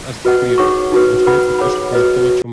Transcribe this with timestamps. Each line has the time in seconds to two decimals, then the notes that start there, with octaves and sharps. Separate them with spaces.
0.25 F#4 B4 D#5 F#5
0.58 D#4 G#4 C#5 F#5 C#6
0.92 D#4 F#4 B4
1.26 B4 F#5 B5
1.59 G#4 C#5 F#5 B5
1.92 F#4 B4 D#5